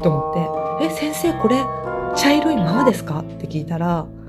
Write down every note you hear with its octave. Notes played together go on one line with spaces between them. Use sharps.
D#3
D#3 D6
C#6
B2 F4 F5
D4
F4 A4 B5 C6